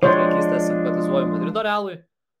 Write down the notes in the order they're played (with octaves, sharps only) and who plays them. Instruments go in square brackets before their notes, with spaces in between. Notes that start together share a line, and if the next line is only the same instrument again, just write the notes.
[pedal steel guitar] F3 G#3 D4 [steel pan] C5 C#5